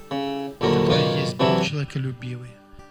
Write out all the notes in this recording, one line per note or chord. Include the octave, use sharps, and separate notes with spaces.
C#3
A#1 D#2 D3 F#3 A#4
B1 D#3 F4 A#4 C#5 D5
C3 E3 F#3 D4 E4